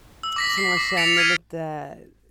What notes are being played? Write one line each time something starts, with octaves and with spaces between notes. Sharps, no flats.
E6
D6 A#6 B6
B6 C7
D6
A6 B6 C#7 D7 F7
F6 G#6 A6 D#7